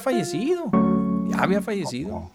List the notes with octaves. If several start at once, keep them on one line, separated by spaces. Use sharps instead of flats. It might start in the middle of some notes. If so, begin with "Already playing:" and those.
F4
D2 F#3 A3 C#4 C#6